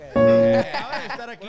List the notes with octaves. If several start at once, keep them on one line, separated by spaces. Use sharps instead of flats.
A#2 C#5